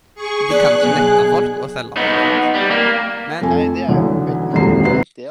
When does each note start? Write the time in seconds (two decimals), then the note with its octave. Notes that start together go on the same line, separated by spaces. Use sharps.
0.15 G#4 C#6
0.50 E2 D4 B4 F#6
0.83 B1 B2 G#4
1.97 B3 D#4
2.55 G3
2.71 A#3
3.42 F2 A3 A4 G#5
3.88 B1 D3 E3
4.53 D#1 G#1 F2 A4 A#5 C7
4.85 C3 B4 F#5 C7